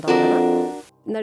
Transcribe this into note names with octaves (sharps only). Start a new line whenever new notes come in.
F2 D4 F#4 A#4